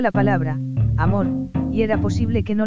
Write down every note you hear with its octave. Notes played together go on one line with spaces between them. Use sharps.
C3 F#3 B3 C4
C#2 A2
A2 F#3 G#3
F#1 F#2 C4
E1 D#3 A#3 C4
E1 F2 G#2 D4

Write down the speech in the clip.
la palabra, amor, y era posible que no